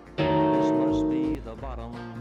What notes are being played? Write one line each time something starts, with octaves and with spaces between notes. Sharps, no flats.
D#3 F#3 A3 D#4